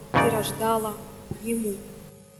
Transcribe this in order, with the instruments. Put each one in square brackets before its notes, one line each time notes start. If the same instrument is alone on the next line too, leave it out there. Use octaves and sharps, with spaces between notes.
[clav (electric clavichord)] E2 G#2 C#3 F#3 D#4 D5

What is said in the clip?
не рождала ему.